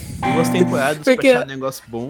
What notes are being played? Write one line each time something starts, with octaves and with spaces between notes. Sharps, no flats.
E2 B2 F3 D4 C5 G5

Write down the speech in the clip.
Duas temporadas porque, pra achar um negócio bom.